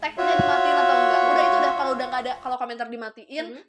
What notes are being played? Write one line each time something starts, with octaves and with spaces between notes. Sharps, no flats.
F4 F#4 C#5 E5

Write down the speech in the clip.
tagnya dimatiin atau enggak udah Hmm. itu udah kalau udah nggak ada kalau komentar dimatiin Hmm.